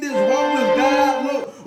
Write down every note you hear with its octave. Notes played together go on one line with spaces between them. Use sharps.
D4 C5